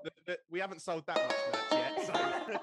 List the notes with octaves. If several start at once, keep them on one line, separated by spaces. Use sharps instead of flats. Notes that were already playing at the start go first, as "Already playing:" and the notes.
D#5
C#5
A4
D#4
F4